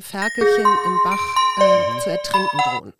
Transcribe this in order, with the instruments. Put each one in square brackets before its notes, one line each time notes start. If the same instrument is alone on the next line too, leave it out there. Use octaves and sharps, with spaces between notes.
[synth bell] A#6
G#4
C6
D7
C6
D5
B5
F#5